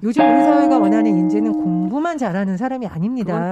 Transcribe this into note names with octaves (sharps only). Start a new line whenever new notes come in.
D#4 C#5 F5 G#5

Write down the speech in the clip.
요즘 우리 사회가 원하는 인재는 공부만 잘하는 사람이 아닙니다.